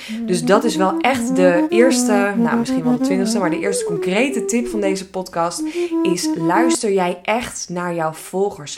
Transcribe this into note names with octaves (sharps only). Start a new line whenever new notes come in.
A3
A#3
A3
A#3
B3
C#4
D#4
D#4
E4
C4
A#3
C4
C#4
D#4
F4
E4
B3
A#3
A#3
C4
B3
C4
C#4
B3
A3
A#3
D#4
E4
A#4
B4
A4
G#4
F#4
G4
G4
F#4
E4
D#4
D#4
F4
E4
D#4
E4
E4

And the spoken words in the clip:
Dus dat is wel echt de eerste, nou misschien wel de twintigste, maar de eerste concrete tip van deze podcast is: luister jij echt naar jouw volgers?